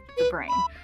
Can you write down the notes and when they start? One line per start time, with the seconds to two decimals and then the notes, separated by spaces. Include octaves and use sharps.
0.17 B4
0.48 B5